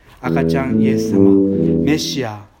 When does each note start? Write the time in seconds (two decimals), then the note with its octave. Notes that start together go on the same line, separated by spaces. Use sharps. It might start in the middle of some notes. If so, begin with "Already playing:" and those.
0.25 E2
0.69 A2
1.12 G2
1.55 E2